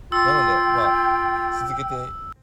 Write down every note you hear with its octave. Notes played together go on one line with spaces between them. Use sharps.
F4 G5 E6